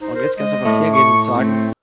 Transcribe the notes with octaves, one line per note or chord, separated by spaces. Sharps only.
D#4 C5
A#4 C5
G#3 D#5
A2
C#6
A3 C4